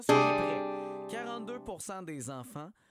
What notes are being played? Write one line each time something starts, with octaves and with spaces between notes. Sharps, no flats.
C3 G3 D4 G#4